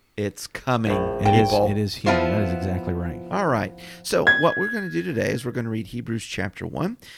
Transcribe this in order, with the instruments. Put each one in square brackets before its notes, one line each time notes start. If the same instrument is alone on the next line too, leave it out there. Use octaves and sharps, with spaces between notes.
[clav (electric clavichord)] A#1 A2
[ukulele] G5
[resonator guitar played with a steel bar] F3 B3 E4 F4 C5
[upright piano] G#6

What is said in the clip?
It's coming. It is. It is here. That is exactly right. All right. So what we're going to do today is we're going to read Hebrews chapter 1,